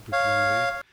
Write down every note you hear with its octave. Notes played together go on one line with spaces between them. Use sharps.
C#5 F5